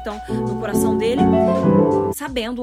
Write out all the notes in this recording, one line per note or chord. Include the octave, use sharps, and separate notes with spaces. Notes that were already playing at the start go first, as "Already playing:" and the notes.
Already playing: F#5
B2 A3
F#2 F#3 A3
F#2 F#3 A3 F#5
E5
C5
G2 E3 G3 B4
A4
G4